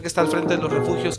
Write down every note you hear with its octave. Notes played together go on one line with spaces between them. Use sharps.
G#2 A#4
A#1
B2 G#4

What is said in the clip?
que está al frente de los refugios